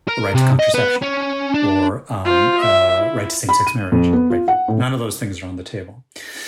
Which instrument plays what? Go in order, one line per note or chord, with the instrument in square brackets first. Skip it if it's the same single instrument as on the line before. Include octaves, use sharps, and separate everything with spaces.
[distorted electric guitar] A#4
C3
D#5
B3
C#4
D4
[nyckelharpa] F4 C5
E5
E4
[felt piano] B5
D#7
F2
B3
F4
F#5
A2